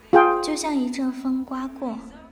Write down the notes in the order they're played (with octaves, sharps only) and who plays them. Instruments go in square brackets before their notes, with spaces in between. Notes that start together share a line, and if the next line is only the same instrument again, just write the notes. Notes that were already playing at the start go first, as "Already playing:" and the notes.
[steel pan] F4 G#4 G5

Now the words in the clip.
就像一阵风刮过，